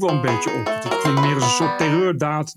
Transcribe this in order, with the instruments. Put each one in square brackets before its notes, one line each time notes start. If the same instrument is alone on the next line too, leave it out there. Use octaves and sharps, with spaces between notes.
[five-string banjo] F3
B3 G#4
D#4
A3 A4
F#3
A#4
C4
B4
F#3
B3
G3
D#4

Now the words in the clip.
wel een beetje op. Want het klinkt meer als een soort terreurdaad